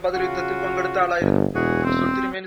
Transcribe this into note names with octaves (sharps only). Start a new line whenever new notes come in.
C#3 F4 F#4
G1
E1 E3 F#4 G#4
C4